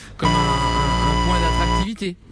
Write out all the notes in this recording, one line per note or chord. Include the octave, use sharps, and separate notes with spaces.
A#1 B5